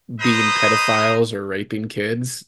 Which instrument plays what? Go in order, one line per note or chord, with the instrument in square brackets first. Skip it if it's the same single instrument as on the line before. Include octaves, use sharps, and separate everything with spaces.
[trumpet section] G#3 B4 C5 D#5 A#5 D#6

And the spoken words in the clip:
being pedophiles or raping kids.